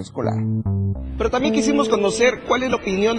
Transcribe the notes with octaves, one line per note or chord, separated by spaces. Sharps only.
A2
G2
C2
A3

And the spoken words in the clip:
escolar pero también quisimos conocer cuál es la opinión